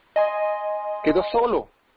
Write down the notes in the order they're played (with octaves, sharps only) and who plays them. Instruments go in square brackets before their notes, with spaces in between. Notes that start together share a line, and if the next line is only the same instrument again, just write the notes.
[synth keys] D#5 G#5 C6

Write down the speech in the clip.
Quedó solo,